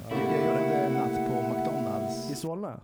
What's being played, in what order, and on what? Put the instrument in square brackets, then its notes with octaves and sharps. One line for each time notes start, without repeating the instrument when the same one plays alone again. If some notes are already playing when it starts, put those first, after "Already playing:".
[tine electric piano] C3 A3 A#3 [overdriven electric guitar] E4 [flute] F#5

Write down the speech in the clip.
Ja. Jag, jag jobbade natt på McDonalds. I Solna?